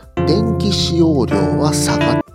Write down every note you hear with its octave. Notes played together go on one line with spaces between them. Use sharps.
F2 C#3 E3 F3 F4
D3 D4
D4
E4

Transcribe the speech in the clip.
電気使用量は下がっ